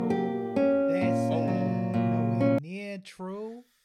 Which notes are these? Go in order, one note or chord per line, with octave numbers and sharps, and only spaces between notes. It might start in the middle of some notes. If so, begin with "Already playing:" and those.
Already playing: F#3 A#3
G4
C#4
A#2
F#3
A#2
C#4